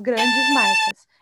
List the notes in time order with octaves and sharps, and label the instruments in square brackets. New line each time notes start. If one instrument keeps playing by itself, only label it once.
[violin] A5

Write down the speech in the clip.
grandes marcas.